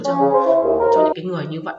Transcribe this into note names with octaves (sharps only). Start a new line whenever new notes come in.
C#4
C#3
C5
E4
D#2
A#4
D#4